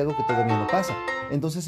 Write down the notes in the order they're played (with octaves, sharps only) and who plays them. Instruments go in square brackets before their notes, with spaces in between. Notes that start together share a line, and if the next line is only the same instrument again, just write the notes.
[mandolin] A4
A#3 F#5
D#4 F#4 A4
C4 A#5
F4 A4
C4 A#5